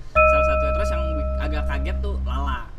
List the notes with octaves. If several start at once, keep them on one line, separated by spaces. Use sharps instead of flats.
C2 D#5 E6 D#7